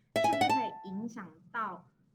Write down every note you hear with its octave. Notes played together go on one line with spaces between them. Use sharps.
E5
G#5
E5
F#5
A5